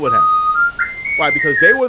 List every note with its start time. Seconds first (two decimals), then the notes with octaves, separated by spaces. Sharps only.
0.05 D#6
0.55 F6
0.80 C7
1.05 C#7
1.22 C7
1.39 A#6
1.57 G#6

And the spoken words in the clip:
would happen. Why? Because they were